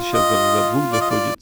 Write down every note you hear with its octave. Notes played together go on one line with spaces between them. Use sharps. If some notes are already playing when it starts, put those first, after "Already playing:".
Already playing: F4
D#5
D5
D#5
D5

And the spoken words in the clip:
сейчас даже до двух доходит